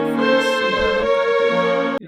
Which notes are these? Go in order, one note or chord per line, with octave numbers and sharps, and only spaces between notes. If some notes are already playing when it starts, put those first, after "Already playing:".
Already playing: D#3 A#3 C#4
A4 C5
A#4 C#5
F3 A#3 C#4